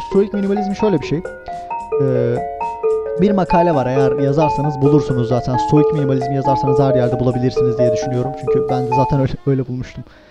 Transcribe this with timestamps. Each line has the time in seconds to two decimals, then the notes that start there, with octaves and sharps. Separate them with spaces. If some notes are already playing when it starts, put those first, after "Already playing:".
Already playing: A#5
0.11 F#4
0.34 C5
0.56 F#5
0.79 A#5
1.03 F#4
1.25 C5
1.48 F5
1.70 A#5
1.92 A4
2.15 C#5
2.37 F5
2.61 A#5
2.83 A4
3.06 C#5
3.28 C#5
3.50 A5
3.73 C#4
3.96 A4
4.18 C#5
4.41 A5
4.64 C#4
4.85 A4
5.09 C5
5.31 F5
5.54 D#4
5.77 A4
5.98 C5
6.21 F5
6.45 D#4
6.67 A4
6.90 D#5
7.12 C#4
7.34 C#4
7.56 A4
7.79 D#5
8.02 C#4
8.25 C#4
8.47 A4
8.69 F#5
8.92 A5